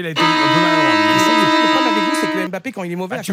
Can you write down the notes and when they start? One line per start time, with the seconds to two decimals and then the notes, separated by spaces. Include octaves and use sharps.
0.16 D#4 E4